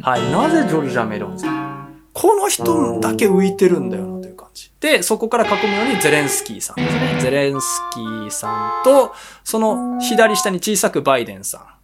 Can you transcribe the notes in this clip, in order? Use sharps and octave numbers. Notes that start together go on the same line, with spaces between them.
D2 F#3 A3 E5
C5 D5 F5
C#3 G3 C#4 D#4
A#2
A2
G4
F#3
G4 G#4
D#2 B3
F4 D6
D4
F4 G#4 A4
B3
F#5
F#5
C6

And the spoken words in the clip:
はい。なぜジョルジャ・メローニさん？この人だけ浮いてるんだよなという感じ。で、そこから囲むようにゼレンスキーさんですね。ゼレンスキーさんと、その左下に小さくバイデンさん。